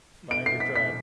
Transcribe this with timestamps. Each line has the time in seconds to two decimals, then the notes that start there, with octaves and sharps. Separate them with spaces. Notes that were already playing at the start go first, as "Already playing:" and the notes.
0.31 D7
0.46 C7
0.60 B6
0.76 B6